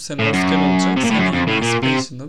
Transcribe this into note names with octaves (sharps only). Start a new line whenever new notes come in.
A2
F#2
C3
A#2
A2
F#2
F2
A2
A#2
C3